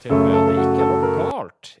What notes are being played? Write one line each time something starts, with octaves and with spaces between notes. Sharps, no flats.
F#2 C#3 A3 A4
A4
A4
F#4
A4
A#4